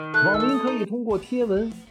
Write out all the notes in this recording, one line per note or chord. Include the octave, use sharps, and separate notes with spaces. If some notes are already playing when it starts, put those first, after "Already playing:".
Already playing: D#3
A3 F#6
E6
A3
D#6
D#4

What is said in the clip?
网民可以通过贴文、